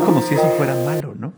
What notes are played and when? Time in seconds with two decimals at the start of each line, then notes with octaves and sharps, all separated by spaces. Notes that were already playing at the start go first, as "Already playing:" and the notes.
Already playing: F3 D#4 A#4 F5 A#5
0.35 F4 A#4 D#5 G5